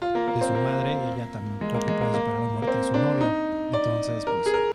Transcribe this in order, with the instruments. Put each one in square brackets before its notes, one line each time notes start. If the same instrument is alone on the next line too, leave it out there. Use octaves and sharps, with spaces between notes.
[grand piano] F4
A#3
A#3
C4
A#3
G#3
A#3
G#3
A#3
A#3
A#3
C4
D4
D#4
D5
A#4
G#4
A#4